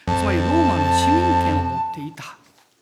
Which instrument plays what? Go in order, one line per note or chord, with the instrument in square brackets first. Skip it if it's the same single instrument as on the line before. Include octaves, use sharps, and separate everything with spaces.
[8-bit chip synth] F2 [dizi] A5